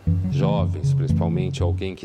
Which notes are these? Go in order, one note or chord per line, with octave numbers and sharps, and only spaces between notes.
F#2 E3
F#3
C#3
E3 A3
F#2
C#3
F#2 E3 A3
C#3
F#2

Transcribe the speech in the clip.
jovens, principalmente alguém que